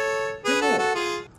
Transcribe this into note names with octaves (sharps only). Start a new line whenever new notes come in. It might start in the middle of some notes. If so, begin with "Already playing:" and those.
Already playing: A4 C#5
G#4 B4
F#4 A4
F#4 A4
F4 G#4